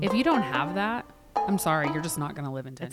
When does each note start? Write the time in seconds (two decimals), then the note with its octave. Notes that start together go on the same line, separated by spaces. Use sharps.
0.07 C5 C#5
0.31 C4 F#4
0.55 D4
1.36 A3 G#5
1.84 D#4 E4